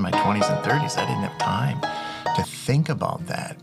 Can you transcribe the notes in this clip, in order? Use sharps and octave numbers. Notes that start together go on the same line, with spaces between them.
G#3 B3 D#4 F#5 A#5
D#5 F#5
G#5
F#5 A#5
G#5 B5
F#5 A#5
E5 G#5
F#5 A#5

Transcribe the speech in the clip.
my 20s and 30s, I didn't have time to think about that.